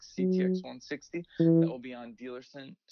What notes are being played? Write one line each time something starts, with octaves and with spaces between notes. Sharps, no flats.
F#3
E3